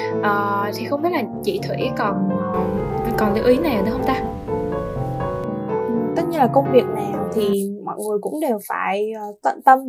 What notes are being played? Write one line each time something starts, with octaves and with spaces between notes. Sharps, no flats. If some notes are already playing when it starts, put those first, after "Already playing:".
Already playing: A2 A4 B4
E3 A3
A2
F#3 A3
A#2
G3 A#3
D2
C#3 F3 A#3
D#2 C5 D5
D3 F3 A#3
G#2 A#4 C5
D#3 G3 A#3 A4 B4
C#2 G#4 A#4
G4 A4
B2 G#3 F#4 G#4
G4 A4
F#2 B4 C#5
B4 C#5
D3 F#3 A#3 C5 D5
B4 C#5
A2 A4 B4
E3 A3 G4 A4
G2
D3 F3 A#3 A4 B4
F2 B4 C#5
C3 D#3
F#2 B4 C#5
D#3 G#3
F#2 A4 B4
D3 F#3 A#3
E2
C#3 E3
G2 F#4 G#4
D#3 G3 A#3
F2
G#3